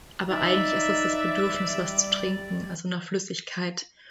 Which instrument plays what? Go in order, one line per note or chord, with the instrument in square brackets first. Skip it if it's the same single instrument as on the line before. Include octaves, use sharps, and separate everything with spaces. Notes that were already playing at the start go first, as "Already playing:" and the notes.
[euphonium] D#4 [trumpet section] B4 E5 [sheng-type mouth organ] D5
[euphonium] G3